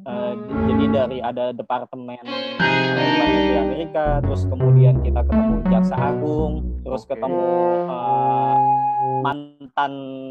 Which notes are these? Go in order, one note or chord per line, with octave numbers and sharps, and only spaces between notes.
G#3
G#1 D#2 G#2 A3 C#4
C#4 C5
C3 F3 D#4 G#4 A#5 F#6 G6
D#3 D4 D#4
B1 G3
F1
F#2
C3
C#2
A3
E1
F#3
B2
B1
F3
C3 G#5
C3